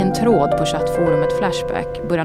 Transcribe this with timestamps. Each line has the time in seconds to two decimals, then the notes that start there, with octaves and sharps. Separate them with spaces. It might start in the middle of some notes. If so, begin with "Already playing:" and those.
Already playing: D3 F3 B3 D4 B4 G5
0.11 F5
0.31 F5
0.52 D5
0.79 B4
0.95 C5
1.06 B4